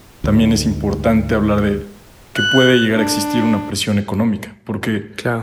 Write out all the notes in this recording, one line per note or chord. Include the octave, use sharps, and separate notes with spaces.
D2 G#2
F#6
D4